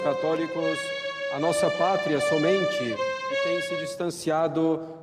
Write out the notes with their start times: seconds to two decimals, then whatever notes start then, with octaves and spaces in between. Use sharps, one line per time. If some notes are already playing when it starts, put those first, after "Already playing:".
Already playing: C5
0.62 C#5
1.39 D5
2.17 D5
2.95 C5
3.33 C#5